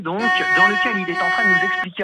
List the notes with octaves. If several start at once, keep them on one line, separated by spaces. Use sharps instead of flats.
F#4
F#4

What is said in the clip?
donc dans lequel il est en train de nous expliquer